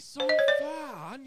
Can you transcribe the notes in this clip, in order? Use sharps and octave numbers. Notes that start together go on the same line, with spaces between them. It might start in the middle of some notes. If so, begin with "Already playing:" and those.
C5
D#5
C#5
D5